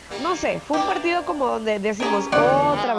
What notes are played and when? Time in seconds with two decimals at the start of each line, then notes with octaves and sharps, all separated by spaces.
0.10 G3 A#3
0.73 E3 A#3 D4 G4
2.00 A3 C#4 G4 G#4 A#4
2.32 E2 A2 D3 E3 C#5 D5 F#5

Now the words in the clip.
No sé, fue un partido como donde decimos otra Wow.